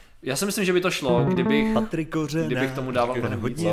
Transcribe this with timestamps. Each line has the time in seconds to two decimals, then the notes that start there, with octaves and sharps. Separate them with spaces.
1.09 F3
1.18 C#3
1.27 F#3
1.36 F3
1.46 A3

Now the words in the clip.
Já si myslím, že by to šlo, kdybych, Patrik Kořenář, kdybych tomu dával mnohem hodně